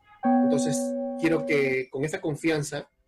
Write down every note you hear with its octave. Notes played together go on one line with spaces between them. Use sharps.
B3 C#5 G5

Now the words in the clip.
Entonces, quiero que con esta confianza,